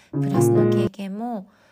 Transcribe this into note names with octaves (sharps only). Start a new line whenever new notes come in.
C#3
A#2
G#3